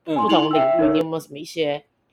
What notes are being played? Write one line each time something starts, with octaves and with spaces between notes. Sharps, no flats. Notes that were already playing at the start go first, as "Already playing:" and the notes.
G#5 C6
D#4 E4 F7 F#7
E5 G5 E6
D#4 A#4 C#5